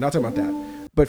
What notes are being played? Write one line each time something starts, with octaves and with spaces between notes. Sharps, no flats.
B4
A3
C4
D4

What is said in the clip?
not talking about that. But